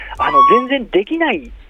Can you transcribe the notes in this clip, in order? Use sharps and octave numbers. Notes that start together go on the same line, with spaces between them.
D6
B5
C#6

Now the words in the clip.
あの全然できない、